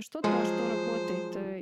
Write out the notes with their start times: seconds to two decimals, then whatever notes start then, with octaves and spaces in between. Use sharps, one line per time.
0.24 F3 F#3 G#3 G#4 C5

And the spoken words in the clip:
что-то, что работает э,